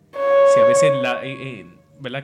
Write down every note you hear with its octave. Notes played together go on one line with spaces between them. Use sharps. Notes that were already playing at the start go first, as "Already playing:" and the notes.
C#5